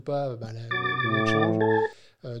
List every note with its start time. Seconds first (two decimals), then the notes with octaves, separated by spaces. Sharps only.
0.71 F#2 F#3 D6 A6
1.02 A2
1.61 A4 G#5 A5